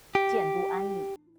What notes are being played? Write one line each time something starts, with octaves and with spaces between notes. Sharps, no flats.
G4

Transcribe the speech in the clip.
建都安邑。